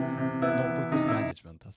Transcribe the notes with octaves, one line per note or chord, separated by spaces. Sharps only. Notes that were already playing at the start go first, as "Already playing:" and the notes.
Already playing: C3 E3 B3
C3
B3 E4
E3
C3 D#4
E4
C3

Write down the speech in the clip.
Nu, puikus managementas.